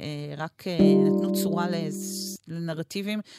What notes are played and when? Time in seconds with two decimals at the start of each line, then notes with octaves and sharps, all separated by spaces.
0.79 G3 D#4 F4